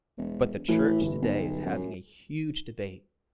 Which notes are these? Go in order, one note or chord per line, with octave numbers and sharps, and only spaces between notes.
E1
A2 E3 A3
G1
B1
F#2